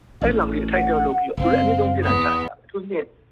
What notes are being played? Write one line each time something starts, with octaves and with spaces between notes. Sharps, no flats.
A1
F#5
F#1 C4 F5
E2 B3 D#6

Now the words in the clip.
အဲ့လောက်ကြီးအထိုက်တော့လုပ်ပြီးတော့သူလည်းအမြင့်ဆုံးပြည်တန်ချရတာပဲသူချင်း